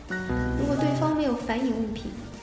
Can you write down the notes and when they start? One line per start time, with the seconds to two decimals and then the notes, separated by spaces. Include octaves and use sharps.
0.10 F#3 F#6 A#6
0.29 C2 B2
0.77 C3 D#5 G#5